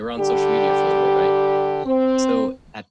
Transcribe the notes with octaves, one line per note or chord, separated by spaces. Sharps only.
D3 G3 G4
C4